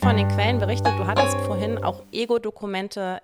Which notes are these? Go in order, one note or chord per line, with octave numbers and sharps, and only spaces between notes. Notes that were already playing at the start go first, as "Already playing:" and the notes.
G2
F#4 G#5
C4 C#5 G#5